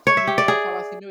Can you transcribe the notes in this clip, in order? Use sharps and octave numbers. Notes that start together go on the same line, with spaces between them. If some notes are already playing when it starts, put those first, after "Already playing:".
C#5
E5
G4
D5
G#4